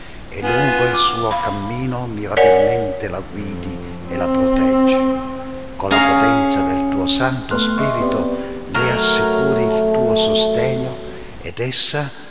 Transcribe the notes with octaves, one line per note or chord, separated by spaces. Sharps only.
B3 F4 G#5
D6
F5 B5
A#4 C#5 D5 F#5 G#5
F2
C4
C#4 G#4 F5 A#5
A3 B3 B4 C6 F6 F#6
G#4 D#5 E5 C6 C#6
B3 C4 G4 B4 D5
F#3 A3 A#4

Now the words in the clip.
e lungo il suo cammino mirabilmente la guidi e la proteggi. Con la potenza del tuo Santo Spirito le assicuri il tuo sostegno ed essa,